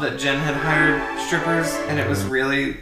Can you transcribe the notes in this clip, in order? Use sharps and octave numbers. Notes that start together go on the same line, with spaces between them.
A4 C#5
C#4 E4 G4 A4 G5 G#5
A5
D4 E4 A4 D5 E5
C#5 C6
G2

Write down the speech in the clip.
that Jen had hired strippers, and it was really